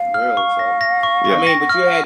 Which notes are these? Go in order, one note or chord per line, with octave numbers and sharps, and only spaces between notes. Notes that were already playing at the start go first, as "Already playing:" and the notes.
Already playing: F5
F6
C#6
A#6
A#6
C#6
C#6
G5 A#6
F#5
F5 F6
F#5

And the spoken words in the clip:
real. So Yeah. I mean, but you had